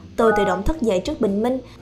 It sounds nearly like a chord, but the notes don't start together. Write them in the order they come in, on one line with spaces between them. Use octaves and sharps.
D#5 D#6 F#6 G#5